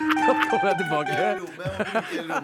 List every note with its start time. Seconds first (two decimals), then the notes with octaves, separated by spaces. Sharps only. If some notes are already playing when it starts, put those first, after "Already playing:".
Already playing: D#4
0.16 G5
0.22 A5
0.50 G5
0.78 F#5
1.06 F#4 G5
1.17 F#5